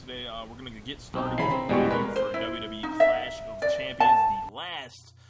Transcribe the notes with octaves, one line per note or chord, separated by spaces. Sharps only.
B1 C4 D#4
C#3 E3 A#5 B5 C7
C4
E2 B2 G3 G#3 E4 C#6
G#3 A#4 B4
C5
E4
D#4
E5
D5
A5